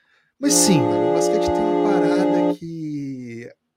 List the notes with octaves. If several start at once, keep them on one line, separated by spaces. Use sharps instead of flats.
F3 D4 G#4